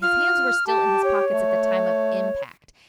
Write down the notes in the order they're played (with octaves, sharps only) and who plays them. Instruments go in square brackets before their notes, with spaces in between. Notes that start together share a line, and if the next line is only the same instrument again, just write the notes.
[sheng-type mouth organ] F4 [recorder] F6
[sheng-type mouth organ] G4 [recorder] A5
[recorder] C#5
[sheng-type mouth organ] A3